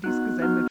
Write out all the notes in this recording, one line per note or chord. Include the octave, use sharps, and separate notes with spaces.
B3 D#4 F#4 F#6
F#6
B3 D#4 F#4 F6